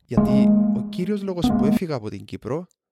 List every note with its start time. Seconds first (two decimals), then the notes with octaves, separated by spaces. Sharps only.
0.17 G#3 A#3
1.44 B3
1.49 G#3 A#3